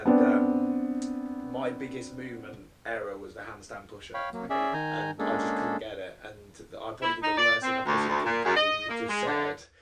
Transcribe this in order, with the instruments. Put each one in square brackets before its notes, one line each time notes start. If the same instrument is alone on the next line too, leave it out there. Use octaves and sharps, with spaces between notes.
[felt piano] B3 C4 D4
[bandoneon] C#5 F5 G5 B5
F#3 A#3
C#4 G#4 D5 E5
D#3 G#5 A#5 G6
G#3 A#3 C#4 D4 G#4 A4
[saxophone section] E4
D#4
D5
C4
D2
D2
A#2
F#2
D#5
A#3
G#3
D3